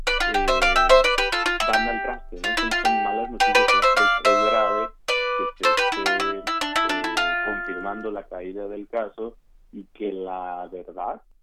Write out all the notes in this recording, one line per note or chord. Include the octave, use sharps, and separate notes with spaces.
B4 D5
F4
G4
C5 E5
D5 F5
E5 G5
C5 E5
B4 D5
G4 B4
F4 A4
F4
E4
G4
F4
E4
F4
G4
G4 B4
G4 B4
B4 D5
C5 E5
D5 F5
C5 E5
B4 D5
A4 C5
G4 B4
E4
F4
E4
E4
D4
E4
D4
E4
F4